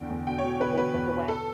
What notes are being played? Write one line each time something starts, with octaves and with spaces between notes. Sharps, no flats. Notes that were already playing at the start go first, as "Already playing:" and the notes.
Already playing: E2 D3 G5
E2
B2 G5
C#5
B2
B2 B4
B2 B4
E2
B2
A4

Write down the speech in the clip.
football took away